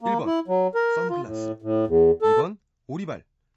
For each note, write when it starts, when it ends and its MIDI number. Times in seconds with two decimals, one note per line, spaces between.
0.01 0.18 58
0.26 0.39 64
0.48 0.67 54
0.75 1.08 70
1.10 1.21 65
1.24 1.52 45
1.62 1.85 45
1.88 2.11 40
2.22 2.40 69